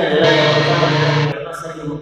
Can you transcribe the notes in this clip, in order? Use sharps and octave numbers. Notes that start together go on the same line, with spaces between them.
D3 A#4